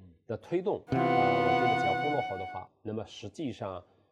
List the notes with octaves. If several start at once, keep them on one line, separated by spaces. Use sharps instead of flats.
C3 E3 B3 F4 F#5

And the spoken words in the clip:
的推动啊，我觉得只要不落后的话，那么实际上